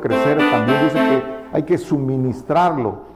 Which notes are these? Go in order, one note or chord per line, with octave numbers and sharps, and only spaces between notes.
A3 C4
B3 D4
A3 C4
A3 C4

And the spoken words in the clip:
crecer también. Dice que hay que suministrarlo.